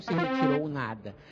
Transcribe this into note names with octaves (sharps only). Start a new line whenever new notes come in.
A#3
E3
F4
C4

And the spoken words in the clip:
se retirou nada.